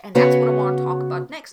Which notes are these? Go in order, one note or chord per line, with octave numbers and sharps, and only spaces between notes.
C#3 B3 F#4 B4 C#5